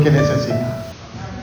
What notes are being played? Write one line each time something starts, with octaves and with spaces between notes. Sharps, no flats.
D5
B2 E5